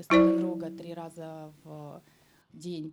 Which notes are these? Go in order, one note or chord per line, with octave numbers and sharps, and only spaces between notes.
F#3 E4 C5 D5